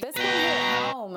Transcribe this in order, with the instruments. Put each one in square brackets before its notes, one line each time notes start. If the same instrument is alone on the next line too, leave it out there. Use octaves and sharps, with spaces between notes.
[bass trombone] B2 [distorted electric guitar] B4 G5 [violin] A#5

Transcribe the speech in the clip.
This one hit home.